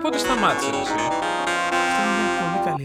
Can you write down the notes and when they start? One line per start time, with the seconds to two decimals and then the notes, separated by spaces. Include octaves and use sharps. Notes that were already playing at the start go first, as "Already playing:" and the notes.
Already playing: E4
0.08 G#3 B3
0.24 F#3 A#4
0.37 D3
0.40 C#4
0.48 D3
0.57 C#3 F#4
0.72 C#3 G3
0.86 G#2 D#4
0.98 A#2
1.06 E3 G3
1.22 F3 G#4
1.39 C#4
1.46 F3
1.55 F4
1.71 F3 C4
1.87 C4
2.04 G4
2.20 F4
2.36 F4
2.53 G3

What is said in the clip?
πότε σταμάτησε ρε, εσύ; Αυτό είναι μια πολύ καλή